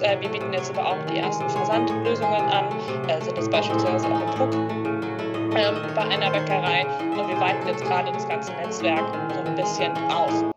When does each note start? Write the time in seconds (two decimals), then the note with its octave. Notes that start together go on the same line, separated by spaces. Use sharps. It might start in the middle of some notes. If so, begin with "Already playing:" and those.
Already playing: A2 C3
0.08 F#3
0.25 A3
0.41 C3
0.57 F#3 C#5
0.74 A3
0.90 D#3
1.07 E3
1.23 G#3
1.40 C3
1.56 G#3 C#5
1.72 A2 D#5
1.90 A2 C#5
2.05 D#3 C5
2.22 G#3 G#4
2.39 C3
2.55 F#3
2.71 A3
2.88 C3
3.04 F#3
3.21 A3
3.37 A2
3.54 G#3 D#4
3.70 A2 C4
3.79 E4
3.86 A2 D#4
4.03 E3 C#4
4.15 D#4
4.20 A3
4.27 E4
4.36 A2
4.52 E3 F#4
4.69 A3
4.85 C#3
5.02 F#3 F#4
5.19 A3 E4
5.34 A2 D#5
5.51 A3 D#5
5.63 E5
5.68 D#3
5.76 D#5
5.83 D#3 C#5
6.00 A3 C5
6.13 D#3 A4
6.26 C5
6.34 D#3 C#5
6.50 G#3 C#5
6.66 C#3
6.83 C#3
6.99 E3 D#5
7.12 G#3 E5
7.23 D#5
7.31 C3 C5
7.48 F#3 A4
7.61 A3 A4
7.73 A4
7.81 C3 G#4
7.97 F#3
8.14 A3
8.31 C#3
8.47 F#3
8.64 A3
8.80 A2
8.96 G#3 C4
9.13 D#3
9.29 D#3
9.46 E3
9.62 G#3
9.79 C#3
9.95 E3 C#4
10.12 G#3 E4
10.28 A2 D#4